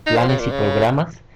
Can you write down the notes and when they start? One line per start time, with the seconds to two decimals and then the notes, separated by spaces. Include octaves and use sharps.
0.07 D#4
0.17 F3
0.29 C#3
0.40 A#2
0.51 C#3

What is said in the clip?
planes y programas